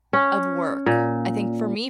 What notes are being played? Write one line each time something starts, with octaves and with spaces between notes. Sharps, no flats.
C#4
A#2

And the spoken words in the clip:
of work. I think for me,